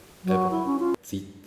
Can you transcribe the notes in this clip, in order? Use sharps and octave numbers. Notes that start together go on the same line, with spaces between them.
F#3
E4
C#4
F4